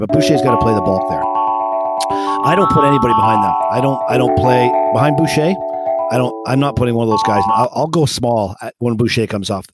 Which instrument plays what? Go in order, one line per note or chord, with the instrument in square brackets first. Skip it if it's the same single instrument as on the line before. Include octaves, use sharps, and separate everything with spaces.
[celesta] D4 F#4 C#5 E5
E5
F#5
A5 C#6
F#5
F#5
E5
E5 G5
F#5 A5
G5 B5
A5 C#6
G5 B5
E5 G5
E5 G5
F#5 A5
G5 B5
D4 G4 D5 G5 B5
A5 C#6
A5 C#6
C#6 E6
A5 C#6
A5 C#6
G5 B5
F#5 A5
F#5
E5
E5
D4 F#4 A4 F#5
E5 G5
F#5 A5
F#5 A5
E5 G5
E5
F#5
E5
F#5
E5 G5
G5 B5
E4 A4 C#5
A5 C#6
G5 B5
G5 B5
A5 C#6